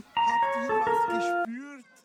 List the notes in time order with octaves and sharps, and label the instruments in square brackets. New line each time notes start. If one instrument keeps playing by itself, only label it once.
[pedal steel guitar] A#5
A#5
C#5
A4
A#4
F4